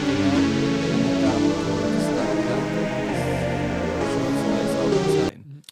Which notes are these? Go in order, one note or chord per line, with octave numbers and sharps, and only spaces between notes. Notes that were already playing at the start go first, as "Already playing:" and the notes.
Already playing: G2 D3 G3 C#4 D4
F#2 C#3 E3 A3 C#4
C#4
G2 E3 A3 D4
C3 E3 G#3 D#4
E2 C3 F3 A#3 D4
A2 E3 G#3 C#4
F#2 D#3 F#3 G4